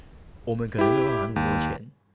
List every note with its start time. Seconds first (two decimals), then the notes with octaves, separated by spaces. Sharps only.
0.79 E4 G4
1.36 D#2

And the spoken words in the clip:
我们可能没有办法那么多钱